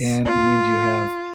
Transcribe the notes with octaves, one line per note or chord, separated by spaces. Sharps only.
F4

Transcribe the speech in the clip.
and it means you have